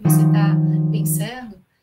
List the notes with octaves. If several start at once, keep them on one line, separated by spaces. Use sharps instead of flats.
D#3 F3 F#3 F#4